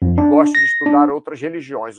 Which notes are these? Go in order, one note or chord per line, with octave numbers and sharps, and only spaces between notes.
F2
D4
A#6
D4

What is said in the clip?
E gosto de estudar outras religiões.